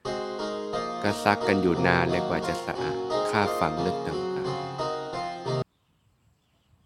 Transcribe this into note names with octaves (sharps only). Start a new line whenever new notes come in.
G#3 C4 F#4 C5 D#5
G#3 D#4 A#4 C#5
F3 A#3 F4 C5 D#5
A#3 D#4 A#4 C#5
A#3 D#4 F#4 A#4 D#5
C3 F#3 A#3
D#3 F#3 A#3 D#4 F#4
C4 F4 A#4 C#5
A#2 F#3 C#4 F#4
G#3 C4 D#4 A#4 D#5
A#3 F4 C5 D#5
C#3 F3 A#3 C#4
F#3 C4 F#4
C#3 F3 C4 F#4 C5
C4 D#4 F#4 A#4 D#5
F3 C4 F4 C5
C3 D#3 A#3 D#4 A#4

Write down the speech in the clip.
ก็ซักกันอยู่นานเลยกว่าจะสะอาด ค่าฝังลึกต่าง